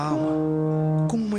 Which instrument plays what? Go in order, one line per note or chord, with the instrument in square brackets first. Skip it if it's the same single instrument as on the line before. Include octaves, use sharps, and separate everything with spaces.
[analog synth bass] D#3